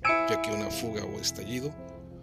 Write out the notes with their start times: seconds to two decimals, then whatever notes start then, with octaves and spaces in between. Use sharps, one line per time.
0.05 E4 G#5 E6 C#7 D7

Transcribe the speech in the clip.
ya que una fuga o estallido